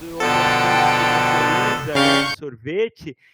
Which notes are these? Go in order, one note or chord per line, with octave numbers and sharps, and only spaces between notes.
B2 D3 F3 A4 F#5 G5 A5
C#3 D4 G4 F5 C#6 G6